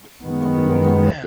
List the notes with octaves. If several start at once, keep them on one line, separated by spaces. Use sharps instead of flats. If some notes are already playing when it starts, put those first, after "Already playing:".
F#2 D#3 G#3 B3